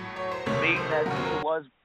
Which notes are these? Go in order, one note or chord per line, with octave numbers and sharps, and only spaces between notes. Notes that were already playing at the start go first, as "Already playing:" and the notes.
Already playing: A2 F#3 A3
C#5
C5
C#2 C3 D#3 A3 C#5
C5
A#4
D#2 C#3 F#3 F#4
C5
A#4